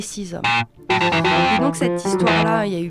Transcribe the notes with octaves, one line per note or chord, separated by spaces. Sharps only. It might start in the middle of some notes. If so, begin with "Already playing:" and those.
A#2
A2 F#3
G2 F3
F#2 E3
F2 F#3
E3
F3
E3
F3
G3
F#3
F3
E2 E3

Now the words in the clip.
6 hommes. Et donc cette histoire-là, il y a eu